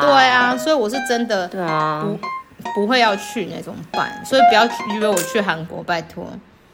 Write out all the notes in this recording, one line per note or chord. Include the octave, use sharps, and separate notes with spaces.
A#5
A#5
A#5
G5
D#5
G5
C6
A#5
C6
A#5
G#5
G#5
F5
G5
G#5
A#5
C6
A#5
D#5
C5